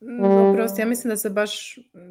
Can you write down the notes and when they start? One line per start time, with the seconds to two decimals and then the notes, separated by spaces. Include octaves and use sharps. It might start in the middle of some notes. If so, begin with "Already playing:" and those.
0.20 G3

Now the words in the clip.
oprosti, ja mislim da se baš m,